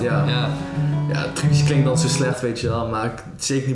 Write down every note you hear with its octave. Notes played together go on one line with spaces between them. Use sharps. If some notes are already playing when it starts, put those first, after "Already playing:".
Already playing: F#3
D3
E4
C#4
F#3
D3
E4
C#4
F#3
D3
D4
B3
E3
C#3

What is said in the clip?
ja. ja. Ja, trucjes klinkt dan zo slecht, weet je wel, maar ik het is zeker niet